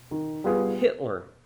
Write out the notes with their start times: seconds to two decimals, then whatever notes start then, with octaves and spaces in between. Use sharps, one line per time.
0.11 D#3
0.44 G3 B3 F4 G#4